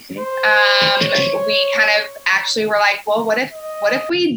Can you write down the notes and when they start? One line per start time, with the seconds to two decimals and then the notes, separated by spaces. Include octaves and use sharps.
0.19 C5
1.02 C#5
3.52 D#5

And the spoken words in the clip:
mm-hmm. um, we kind of actually were like, well, what if what if we